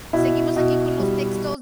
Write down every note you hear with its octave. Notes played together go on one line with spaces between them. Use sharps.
B2 E4
B2
G3